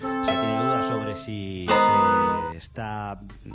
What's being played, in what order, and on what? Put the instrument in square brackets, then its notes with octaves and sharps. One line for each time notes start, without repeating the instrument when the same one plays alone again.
[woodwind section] C4 A4
[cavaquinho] E5
[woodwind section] D#3 G#3 B3 [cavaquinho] B4 C5 A#5